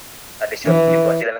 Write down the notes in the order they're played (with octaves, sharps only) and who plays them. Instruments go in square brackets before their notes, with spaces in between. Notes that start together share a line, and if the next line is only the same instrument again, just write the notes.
[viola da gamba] E3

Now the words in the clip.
ada situ- situasi dan